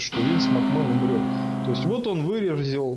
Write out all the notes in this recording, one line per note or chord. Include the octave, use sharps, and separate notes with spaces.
C3 G#3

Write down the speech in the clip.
что Винс Макмен умрет. То есть вот он выразил